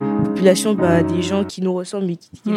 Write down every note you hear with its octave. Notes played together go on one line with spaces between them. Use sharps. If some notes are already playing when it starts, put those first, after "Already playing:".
Already playing: C#3 G#3 D#4
F#2 F#3 D#4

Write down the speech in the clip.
populations, ben, à des gens qui nous ressemblent et qui, qui Ouais.